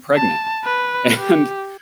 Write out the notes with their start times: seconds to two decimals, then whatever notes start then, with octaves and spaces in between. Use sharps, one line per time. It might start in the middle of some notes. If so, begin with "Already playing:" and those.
0.16 A5
0.65 B4
1.19 G4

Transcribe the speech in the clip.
pregnant." And